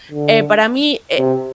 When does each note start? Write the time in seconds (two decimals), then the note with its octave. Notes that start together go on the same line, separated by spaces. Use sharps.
0.12 D3
1.17 C3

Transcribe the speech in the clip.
Eh, para mí... eh,